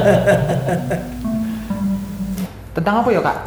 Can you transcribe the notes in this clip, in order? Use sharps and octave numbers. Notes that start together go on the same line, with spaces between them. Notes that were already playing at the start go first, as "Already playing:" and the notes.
Already playing: B2
C3
D3
C3
B3
A3
G3
E3
F#3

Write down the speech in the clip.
Tentang apa ya, Kak?